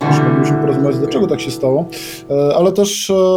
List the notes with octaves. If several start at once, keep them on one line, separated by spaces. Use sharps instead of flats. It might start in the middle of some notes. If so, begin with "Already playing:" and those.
B2 D3 E3 G3 A3 B3